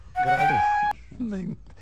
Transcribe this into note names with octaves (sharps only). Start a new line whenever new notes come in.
F#5
F#5
G5
G#5